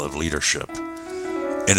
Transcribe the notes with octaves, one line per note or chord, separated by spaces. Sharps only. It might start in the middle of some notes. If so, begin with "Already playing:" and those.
Already playing: E4
E4
F#4
E4
C#4
D4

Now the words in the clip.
of leadership. In